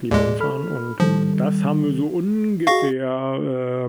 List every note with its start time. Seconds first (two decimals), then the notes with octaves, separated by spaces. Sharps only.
0.11 D#2 A2 G#3 G#4 D5
0.40 A4 B5 F6
1.00 D#3 F3 G3 A4
2.67 F#4 G#4 D#5 F5 C#6 A#6